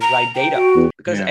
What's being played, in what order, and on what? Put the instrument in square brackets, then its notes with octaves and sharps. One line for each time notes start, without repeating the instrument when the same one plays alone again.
[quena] A#5
G5
[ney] F#4
[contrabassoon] E2